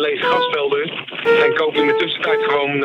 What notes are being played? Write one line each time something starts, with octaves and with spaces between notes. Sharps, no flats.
B4
A#4
A4
A4